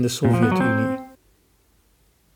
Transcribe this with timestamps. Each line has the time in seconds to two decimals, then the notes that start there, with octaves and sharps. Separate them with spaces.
0.25 A#2
0.34 F3
0.43 B3
0.51 F#3
0.60 C4